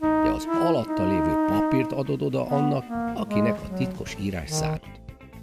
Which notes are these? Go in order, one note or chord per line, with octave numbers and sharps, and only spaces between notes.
D#4
E4
D#4
B3
A#3
G#3
F#3
D#3